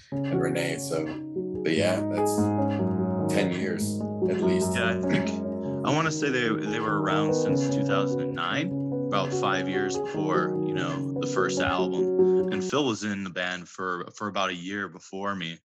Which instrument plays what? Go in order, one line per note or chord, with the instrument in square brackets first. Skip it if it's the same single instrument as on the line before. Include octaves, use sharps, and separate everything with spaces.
[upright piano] C#3
F#4
C#3
C#3
D#4
D#4
F#3
G#4
G#2
D#4
G#4
G#2
C#4
F#2
F#3
D#3
D#4
G#3
G#2
G#3
F#3
F#2
F#2
F#2
C#4
G#3
C#4
C#3
D#3
D#3
F#4
D#3
G#4
D#3
D#3
B3
C#3
C#3
B3
F#4
B3
C#3
C#3
B3
C#3
F#4
C#4
F#4
G#4
D#3
F#3
D#3
C#3
C#3
B3
F#3
C#4
F#3
F#3
F#3
F#3